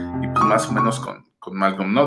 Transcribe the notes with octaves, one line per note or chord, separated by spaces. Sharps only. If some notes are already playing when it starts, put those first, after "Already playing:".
Already playing: F2
C3
D#6
D#3 C#6
C3
C#6